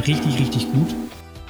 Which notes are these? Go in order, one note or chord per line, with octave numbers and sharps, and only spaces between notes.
A#3 B3 C#4 D#4 F#4 G4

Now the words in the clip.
richtig, richtig gut.